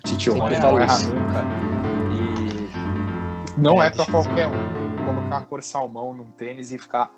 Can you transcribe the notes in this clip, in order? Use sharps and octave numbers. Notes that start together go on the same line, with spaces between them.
G2 C3
G2
F2
G2
G2 C3
D3
G2 C3
F2 A2
G2 C3
G2 C3
G2 C3
F2 A2
G2
G2 C3
A2 D3
G2
G2
F2
G2
F2
G2
G2
F2
G2
C3
F2 A2
F2 A2
A2 D3
G2 C3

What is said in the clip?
Titio Rony não erra isso. nunca. E não é, É, pra deixa- qualquer um colocar a cor salmão num tênis e ficar